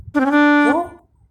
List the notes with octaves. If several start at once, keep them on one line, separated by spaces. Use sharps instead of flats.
D4
C4
C#4
D4